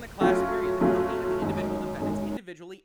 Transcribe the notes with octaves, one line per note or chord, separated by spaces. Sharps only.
F#3 A3 C#4 F4
F#3 A3 C#4 F4
F#2 D#3 G#3
F#2 D#3 G#3